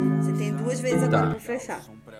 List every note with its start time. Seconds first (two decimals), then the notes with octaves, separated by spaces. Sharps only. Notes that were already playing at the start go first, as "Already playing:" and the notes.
Already playing: D#3 G#3 C4 F#4
0.90 D#3 F#3 C4 E4 A4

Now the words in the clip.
Você tem duas vezes agora Tá. pra flechar.